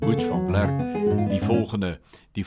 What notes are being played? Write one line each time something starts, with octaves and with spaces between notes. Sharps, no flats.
C#3 A4
B3
F#3
F#2
C#3
B3
G#3 G#4
F#4
G#2
F4
B3 D4
G#2 C#4
C#4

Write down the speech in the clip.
Boets van Blerk, die volgende: Die